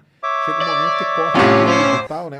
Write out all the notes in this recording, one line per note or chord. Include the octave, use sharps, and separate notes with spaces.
C#5 E5 D6
D5
C2 A2 C#4 F4 G4
C#4 C5